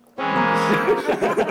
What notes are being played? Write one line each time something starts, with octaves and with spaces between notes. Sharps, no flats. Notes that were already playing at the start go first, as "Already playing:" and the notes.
E3 G#3 C4 C#4
A#3